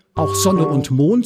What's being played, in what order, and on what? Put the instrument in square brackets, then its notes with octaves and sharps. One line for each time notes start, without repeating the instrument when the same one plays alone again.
[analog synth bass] G2 [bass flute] G4 [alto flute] C#6
[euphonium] D3 [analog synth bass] D#3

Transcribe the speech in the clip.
Auch Sonne und Mond